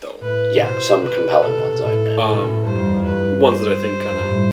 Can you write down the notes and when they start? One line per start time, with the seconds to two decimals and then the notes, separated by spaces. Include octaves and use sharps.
0.21 A2 B4
0.55 C3
0.62 B2 C5
1.02 C3 B4
1.43 B2 A4
1.58 C3
1.71 B2
1.83 A2 A4
2.24 A2
2.33 B2
2.41 A2
2.65 G2 C5
2.75 F2
2.86 E2
2.96 F2
3.05 G2 B4
3.47 C5
4.11 F2
4.20 G2
4.28 A2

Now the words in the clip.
though. yeah, some compelling ones, I admit. Um, ones that I think kind of